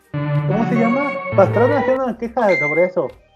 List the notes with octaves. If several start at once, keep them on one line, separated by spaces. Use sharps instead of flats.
D3
F#3
C#5
A2
A#4
B4